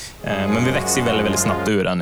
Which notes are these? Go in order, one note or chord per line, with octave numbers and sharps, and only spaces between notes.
F#2 F3 G#3 G#4
F#4
F4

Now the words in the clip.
Eh, men vi växte väldigt, väldigt snabbt ur den.